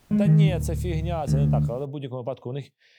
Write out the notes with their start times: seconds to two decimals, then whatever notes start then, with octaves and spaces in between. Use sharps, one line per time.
0.11 G#3
0.25 D#3
0.47 D1
1.28 D2